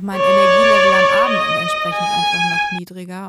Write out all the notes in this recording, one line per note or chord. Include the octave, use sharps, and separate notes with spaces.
C#5 D5
D#5
G#5